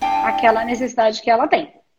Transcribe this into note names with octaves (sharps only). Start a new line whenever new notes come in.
D4 E4 G5 A5